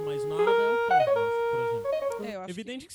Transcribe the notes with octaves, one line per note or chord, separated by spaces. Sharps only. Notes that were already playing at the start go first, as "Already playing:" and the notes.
Already playing: G#4
G#4
A#4
F#5
D#5
C#5
A#4
C#5
D#5
C#5
A#4
G#3